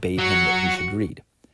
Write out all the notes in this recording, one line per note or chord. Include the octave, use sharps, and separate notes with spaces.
F#3 F#4 F#5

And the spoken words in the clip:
bade him that he should read.